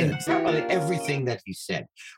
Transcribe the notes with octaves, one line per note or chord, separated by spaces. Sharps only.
C5 F#5
E3 F#4 G4 C#5
A#3 D4 F4 A#4
C#4
D#5 G5